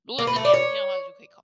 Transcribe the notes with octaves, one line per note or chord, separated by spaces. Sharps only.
A#3
B4
A3
D5
C#5